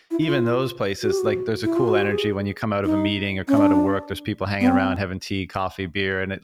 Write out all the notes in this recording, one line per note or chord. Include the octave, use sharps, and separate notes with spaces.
E4
E4
F4
F#4
G4
F#4
E4
F4
F#4
G4
G#4
D#4
C#4
D4
B3
C4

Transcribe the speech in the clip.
even those places like there's a cool energy when you come out of a meeting or come out of work there's people hanging around having tea coffee beer and it